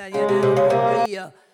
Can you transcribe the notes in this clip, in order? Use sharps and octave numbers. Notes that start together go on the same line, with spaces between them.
C#3 G#3
C3
C3
C#3
C3 A#3